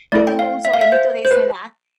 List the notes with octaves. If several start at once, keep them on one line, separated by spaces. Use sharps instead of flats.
A3 E4 A4 D5
G5
F5
E5
F5
E5
C5
C5
B4